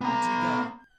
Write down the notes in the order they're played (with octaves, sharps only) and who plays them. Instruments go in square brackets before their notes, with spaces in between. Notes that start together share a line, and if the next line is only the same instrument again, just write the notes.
[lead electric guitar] B3 A#5